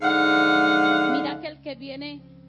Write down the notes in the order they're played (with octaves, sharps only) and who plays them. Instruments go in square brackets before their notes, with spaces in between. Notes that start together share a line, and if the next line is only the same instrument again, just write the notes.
[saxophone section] G#2 D3 F5 F#5